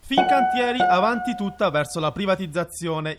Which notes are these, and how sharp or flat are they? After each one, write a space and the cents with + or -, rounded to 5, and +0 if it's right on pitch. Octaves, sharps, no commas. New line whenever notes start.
F#5 +15
F#5 -35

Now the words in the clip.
Fincantieri avanti tutta verso la privatizzazione.